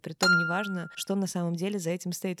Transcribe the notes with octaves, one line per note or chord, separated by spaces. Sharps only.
F6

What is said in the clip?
Притом неважно, что на самом деле за этим стоит.